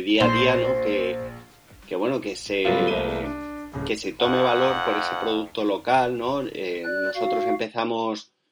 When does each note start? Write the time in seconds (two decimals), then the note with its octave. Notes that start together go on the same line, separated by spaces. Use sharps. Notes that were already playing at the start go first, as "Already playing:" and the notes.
0.20 A#1 C5
2.65 G#2 C#3 F#3 G3 B3 F4
2.87 C2 A3 A#3 D#7 G7
3.24 D4
3.73 D1 C#3
4.21 F2 F#5
6.84 D5 F#6
7.15 F#4 F5